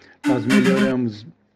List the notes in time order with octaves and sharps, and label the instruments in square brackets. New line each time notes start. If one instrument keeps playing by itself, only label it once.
[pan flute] D4
G#3
F#3
G#3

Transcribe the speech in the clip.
nós melhoramos